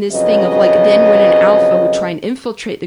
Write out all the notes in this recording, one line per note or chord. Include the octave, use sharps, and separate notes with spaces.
F2 C#3 F#3 B4 D#5